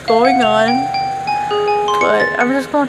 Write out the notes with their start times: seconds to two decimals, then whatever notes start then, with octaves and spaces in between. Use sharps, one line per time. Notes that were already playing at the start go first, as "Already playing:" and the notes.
0.08 F5
0.25 F#5
0.43 F7
0.68 G5
0.94 G5
1.27 G#5
1.51 G#4
1.68 G#5
1.88 C6
2.01 C#7
2.20 A6
2.41 C#7